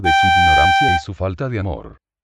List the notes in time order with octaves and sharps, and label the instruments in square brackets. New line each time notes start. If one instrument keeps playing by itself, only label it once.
[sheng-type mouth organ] G5